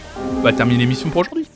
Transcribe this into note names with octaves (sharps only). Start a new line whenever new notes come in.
B2 G#3 C4 G4
G#4
G4
G4